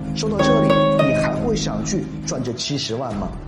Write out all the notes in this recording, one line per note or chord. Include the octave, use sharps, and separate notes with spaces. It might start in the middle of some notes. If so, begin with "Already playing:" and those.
Already playing: D#3 G#3 C4 D#4
D#3 G#3 C4 D#4 C#5
C#5
D#5